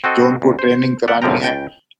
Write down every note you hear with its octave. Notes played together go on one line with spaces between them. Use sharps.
C4 F#4 A4 D#5
D2
C5
D5 E5 F#5
G#1 F#2 D3 F3 G5 A#5
C#2 G5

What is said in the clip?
जो उनको ट्रेनिंग करानी है।